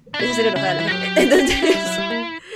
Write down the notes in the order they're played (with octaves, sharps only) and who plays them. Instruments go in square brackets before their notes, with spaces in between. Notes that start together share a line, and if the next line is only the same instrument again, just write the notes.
[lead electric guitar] D4
[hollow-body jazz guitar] B2 [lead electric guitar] E4
[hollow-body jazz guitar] C#3 [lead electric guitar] E4
[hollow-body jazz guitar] D3
E3
[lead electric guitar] F#4
[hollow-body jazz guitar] F#3 [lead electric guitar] G4
[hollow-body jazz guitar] D4
[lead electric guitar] F#4
G4
[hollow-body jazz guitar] C#4
[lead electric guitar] G4
[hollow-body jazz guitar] D4 [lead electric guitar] E4
[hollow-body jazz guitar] G3
F#3
G3
A#3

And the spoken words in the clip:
es hacer enojar a la gente. Entonces,